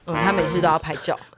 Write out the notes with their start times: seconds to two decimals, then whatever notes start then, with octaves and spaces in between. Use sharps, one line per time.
0.13 D2 A#2 D3 F3
0.54 D3 F3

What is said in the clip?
嗯，他每次都要拍照，